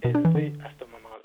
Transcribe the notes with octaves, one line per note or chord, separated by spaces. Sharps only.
B2
D4
E3
D3